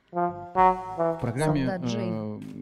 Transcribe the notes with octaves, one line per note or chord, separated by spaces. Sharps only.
F3
F#3
E3
D#3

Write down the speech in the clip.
В программе э,